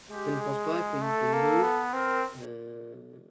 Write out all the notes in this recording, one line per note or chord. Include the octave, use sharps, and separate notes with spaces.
G#3 G4
G#4
A3 A4
A#3
B3
C4 A#4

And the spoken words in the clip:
je ne pense pas que Nintendo euh,